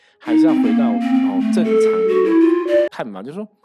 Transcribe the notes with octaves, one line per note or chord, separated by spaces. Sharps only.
D#4
C4
A#3
C4
C4
A3
A4
A4
F#4
E4
F4
D5